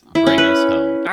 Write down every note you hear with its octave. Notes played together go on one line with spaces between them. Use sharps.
E4
C#4
B4